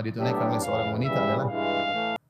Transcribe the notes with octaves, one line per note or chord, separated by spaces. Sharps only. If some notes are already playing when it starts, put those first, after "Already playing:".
A2 F#3 B3 D4 G4 E5
F2 C#3 E3 F5
C#3 E3 G3 E5
G2 E3 G#3 F5
A2 E3 A3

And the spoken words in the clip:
ditunaikan oleh seorang wanita adalah